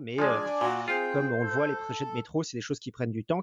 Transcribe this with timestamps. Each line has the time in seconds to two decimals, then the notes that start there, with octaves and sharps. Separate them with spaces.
0.18 F3 G#3 D4 D5 G#5
0.61 A#2 F#4
0.88 C4 F4 G#4 C5 G5
1.40 A4